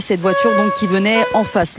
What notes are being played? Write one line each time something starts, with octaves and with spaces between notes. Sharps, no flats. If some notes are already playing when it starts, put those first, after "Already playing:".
C#5
B4